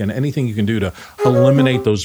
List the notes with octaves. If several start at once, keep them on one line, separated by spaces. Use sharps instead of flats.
G#4
C#5
C4
G4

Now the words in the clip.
and anything you can do to eliminate those